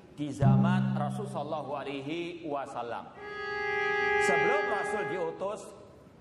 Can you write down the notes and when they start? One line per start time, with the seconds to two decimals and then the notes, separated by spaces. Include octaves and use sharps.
0.42 C3 G3
3.18 G4 G#4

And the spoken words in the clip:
di zaman Rasul Shallallahu Alaihi Wasallam. Sebelum Rasul diutus,